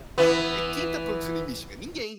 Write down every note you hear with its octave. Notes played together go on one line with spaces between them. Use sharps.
E3 B3